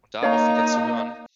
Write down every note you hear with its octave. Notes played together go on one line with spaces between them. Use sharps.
A#3 D#4 C#5 F5 A#5